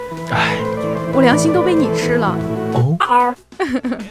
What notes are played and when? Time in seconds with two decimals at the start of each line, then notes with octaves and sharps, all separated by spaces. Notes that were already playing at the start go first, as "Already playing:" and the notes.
Already playing: B4
0.11 E3
0.35 A2
0.48 B4
0.59 A2 C5
0.77 D5
0.83 E3
0.95 C5
1.07 E3
1.13 B4
1.31 A2 D5
1.49 D5
1.55 A2
1.60 B4
1.67 C5
1.78 E3
1.85 A4
2.02 E3 B3
2.21 F#4
2.27 A2
2.38 E4
2.50 A2
2.56 F#4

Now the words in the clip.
哎，我良心都被你吃了。哦，